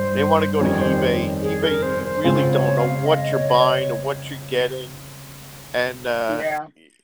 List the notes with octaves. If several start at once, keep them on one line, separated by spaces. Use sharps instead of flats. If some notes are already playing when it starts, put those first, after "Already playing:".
Already playing: G2 G3 C5
F2 D#3 G3 C#4 G4 C#5
C5
G#4
A#4
C5
C5
C#3 G#3 C4 F4 G#4 C5
C#5
F5
D#5
C#5
D#5
C#5